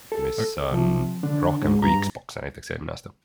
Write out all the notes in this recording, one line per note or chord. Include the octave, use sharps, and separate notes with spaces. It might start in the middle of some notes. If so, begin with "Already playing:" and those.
A4
C3 F3
D3 D4
G#2
G2 A#5